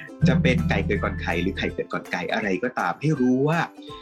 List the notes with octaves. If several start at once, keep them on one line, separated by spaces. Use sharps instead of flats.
E1 D#3 F3 F#3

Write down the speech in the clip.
จะเป็นไก่เกิดก่อนไข่หรือไข่เกิดก่อนไก่อะไรก็ตามให้รู้ว่า